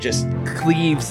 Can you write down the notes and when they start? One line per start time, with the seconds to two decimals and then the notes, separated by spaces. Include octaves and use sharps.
0.09 C3 F3 A3
0.61 G5